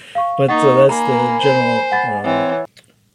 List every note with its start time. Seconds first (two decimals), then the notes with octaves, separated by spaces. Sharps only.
0.15 F5 C#6
0.48 A#3 D#4 F#5 C#6 A6
0.89 A#3 G#5 A#5 B5
1.41 C5
1.92 F#5 B5 A6
2.24 E3 C4 C#5